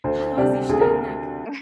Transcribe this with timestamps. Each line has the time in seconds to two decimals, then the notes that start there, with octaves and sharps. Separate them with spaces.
0.04 D2 C5
0.37 C3 G3 D4 G4
0.69 D2 G#4
0.81 A#4